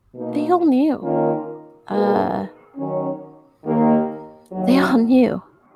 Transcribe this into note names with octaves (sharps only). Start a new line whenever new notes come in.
B2 A#3 D#4
D#3 A#3 C#4 F4 A#4
B2 A#3 D#4 G#4 B4
D#3 F#3 C#4
D#2 D#3 A#3
D#2 D#3 F#3